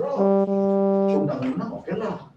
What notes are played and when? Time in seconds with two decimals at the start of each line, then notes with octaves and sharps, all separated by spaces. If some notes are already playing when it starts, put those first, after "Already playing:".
0.18 G3
0.47 G3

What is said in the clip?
bro. Undang-undang oke lah.